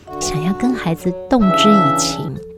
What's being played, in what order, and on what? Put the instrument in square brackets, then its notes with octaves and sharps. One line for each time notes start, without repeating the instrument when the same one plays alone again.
[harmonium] D3 F#4
F#3
[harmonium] C#3 E3 D4 [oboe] E5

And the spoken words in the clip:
想要跟孩子动之以情。